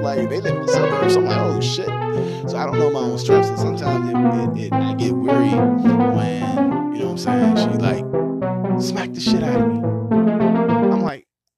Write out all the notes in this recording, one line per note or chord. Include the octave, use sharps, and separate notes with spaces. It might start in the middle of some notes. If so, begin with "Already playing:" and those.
Already playing: A2 C5
A2 E3 C5
C3 D#3 C#5
B4
C3 D#3 C5
C#5
G#4
A2 F3 F#4
A2 F3 G#4
B2
B2 G#4
A4
C3 F3
C3 F3
B2 A4
B2
A2 F3 G4
A2 F3
B2 F4
B2 B3
A#3
A2 E3
A2 E3 C4
B2
B2 C#4
A#3
A2 F3 B3
A2 F3 A#3
B3
A2 E3
A2 E3 C4
C#4
C3 F3 D4
C3 F3
A#2 F3 B3
A3
A#2 F3 G#3
C3 E3
C3 E3
B2 F#3
G3
B2 F#3
B2
B2 A3
B3
A2 E3 A#3
A2 E3
C3 F3 A3
G#3
C3 F3 A3
A#3
A2 E3 A#3
G3